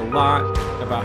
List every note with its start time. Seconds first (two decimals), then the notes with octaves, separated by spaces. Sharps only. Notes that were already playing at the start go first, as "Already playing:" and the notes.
0.12 G4 A#4 D#6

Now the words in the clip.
lot about